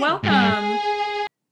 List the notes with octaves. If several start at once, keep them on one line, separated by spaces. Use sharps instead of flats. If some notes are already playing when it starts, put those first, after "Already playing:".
G#2
G2 G#4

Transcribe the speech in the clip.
Welcome.